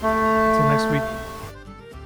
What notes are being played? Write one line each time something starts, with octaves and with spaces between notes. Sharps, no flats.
A3